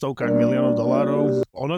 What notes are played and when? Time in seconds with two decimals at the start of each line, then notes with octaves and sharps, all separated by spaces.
0.20 G3 A#3 D4 A#4 D5
0.95 F#4
1.14 G4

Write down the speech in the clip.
stovkách miliónov dolárov. Ono